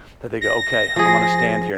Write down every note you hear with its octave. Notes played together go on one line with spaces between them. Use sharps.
A#6
F3 G#4